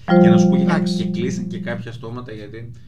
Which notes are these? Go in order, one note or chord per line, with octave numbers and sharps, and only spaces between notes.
F3 G3 F4 C5